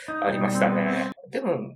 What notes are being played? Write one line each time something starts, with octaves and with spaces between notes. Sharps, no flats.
D#4
B2 G3 A#3 D#4
C4
B3
C4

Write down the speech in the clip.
ありましたね。でも、